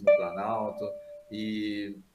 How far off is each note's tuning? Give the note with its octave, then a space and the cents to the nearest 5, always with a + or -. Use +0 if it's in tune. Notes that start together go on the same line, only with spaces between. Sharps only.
D5 +0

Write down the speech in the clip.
no Planalto, e